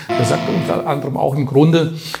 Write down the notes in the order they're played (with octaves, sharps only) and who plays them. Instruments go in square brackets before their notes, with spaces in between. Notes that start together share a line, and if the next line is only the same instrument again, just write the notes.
[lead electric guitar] E2 A2 [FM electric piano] F4 E5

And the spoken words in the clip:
Der sagte unter anderem auch im Grunde,